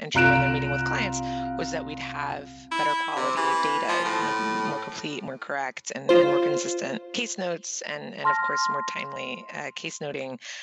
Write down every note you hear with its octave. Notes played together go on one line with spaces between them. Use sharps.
C2 F4 A#5 F#6 D7 E7
E4
C3
E3
F3
A2
F4 C5
A5 C6 F6 A#6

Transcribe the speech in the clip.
entry when they're meeting with clients was that we'd have better quality data, you know, more complete, more correct, and, and more consistent case notes, and, and of course, more timely uh, case noting.